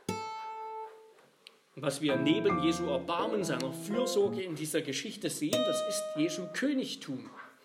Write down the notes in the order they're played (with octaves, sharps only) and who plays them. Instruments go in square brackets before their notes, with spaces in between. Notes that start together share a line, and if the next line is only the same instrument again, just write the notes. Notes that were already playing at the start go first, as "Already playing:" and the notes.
[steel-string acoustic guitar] A4
[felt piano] A#2 E3 E4 G#4 G6 D7
E2 F3 F5 D6 C7
D#4 E4 B4 C#5
E3
F4 C5
A#2 G#4
[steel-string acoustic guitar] D#5